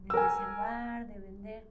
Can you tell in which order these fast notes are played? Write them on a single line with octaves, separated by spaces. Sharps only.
E6 A#4 G#5